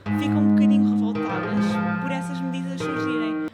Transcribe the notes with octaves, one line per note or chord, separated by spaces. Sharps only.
G#2
D#3
F3
G#3
F3
F3
D#3